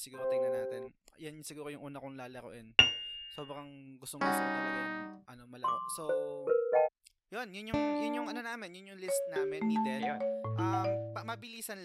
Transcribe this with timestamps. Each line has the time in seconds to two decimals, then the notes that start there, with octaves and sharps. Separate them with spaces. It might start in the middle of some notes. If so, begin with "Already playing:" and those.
0.14 C3 C5
2.79 F7
4.21 G3 C#4 D#4 F#4
5.64 C6 D6
6.09 C5
6.47 A#4 B4
6.72 B4 D#5 F#5 G5 A5
7.74 D4
9.08 C#5
9.36 G4
9.61 A3
9.76 A5
10.03 F#5
10.20 C#5
10.45 A2
10.59 E4
10.73 F#5
10.84 D5